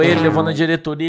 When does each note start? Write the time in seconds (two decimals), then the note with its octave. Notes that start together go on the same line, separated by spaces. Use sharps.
0.03 C#3
0.10 G#2
0.16 E3
0.23 G#2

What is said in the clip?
ele, levou na diretoria,